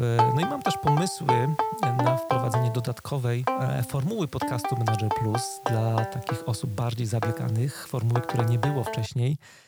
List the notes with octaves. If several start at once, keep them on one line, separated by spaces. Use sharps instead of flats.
A4
G4
G4
A4
G4
A4
A4
G4
D4
E4
C4
A3
C4
D4
G4
G4
A4
G4
G3
G3
E3
E3
E3
G3
E3
G3
A3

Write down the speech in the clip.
E, no i mam też pomysły na wprowadzenie dodatkowej e, formuły podcastu Manager Plus dla takich osób bardziej zabieganych, formuły, które nie było wcześniej,